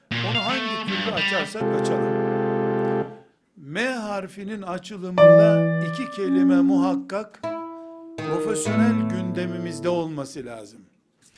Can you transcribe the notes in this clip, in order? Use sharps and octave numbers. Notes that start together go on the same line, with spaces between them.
A#2
F5
A3
G2
G3
C3 G#3 F4 G4 A4
E3 D5
C#4
E4
D#3
A2 A3 B3